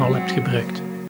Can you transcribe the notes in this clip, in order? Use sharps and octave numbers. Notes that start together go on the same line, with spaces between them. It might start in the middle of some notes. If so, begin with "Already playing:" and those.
Already playing: G#2 F#3 C4
F#4
C#3 F#3 A#3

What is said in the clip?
al hebt gebruikt?